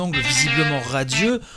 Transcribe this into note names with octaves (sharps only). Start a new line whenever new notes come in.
C4
D4
C4
A#3
A3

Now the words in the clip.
angle visiblement radieux.